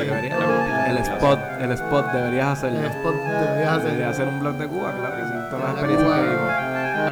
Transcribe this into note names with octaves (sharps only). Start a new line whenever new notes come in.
A5
F3 A#3 A5
G#5
A5
C3 G#5
A5
G#5
F3 G#3 B3 G5
C3 F#5
F5
F#5
E3 A3 F#5
G#5
E2 G5
F#5
G5
C3 E3 G#3 G#5
C#3 A5
E3 G#3 G#5
F2 G5
F#5
G5
D3 F3
E2
B2 G3
G5
A#2 F#5
E5
F#3 A3
G#2 D5
G5
F#5
F3 A3 F5
G#5
C3 G5
A5
G#5
D#3 G#3 G5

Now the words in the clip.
la, debería- la, el spot, el spot deberías hacerlo. El spot deberías hacer. Deberías hacer un blog de Cuba, claro que sí. Todas las experiencias Cuba que vimos. Está